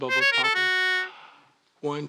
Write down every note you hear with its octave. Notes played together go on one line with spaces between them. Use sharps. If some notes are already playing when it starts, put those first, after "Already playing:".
C5
C#5
A#4
A4
F#4